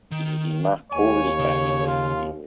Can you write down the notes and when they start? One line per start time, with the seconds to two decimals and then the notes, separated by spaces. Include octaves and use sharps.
0.12 D#3
0.93 D#2 C#5 G#5
1.39 C#3
1.87 F4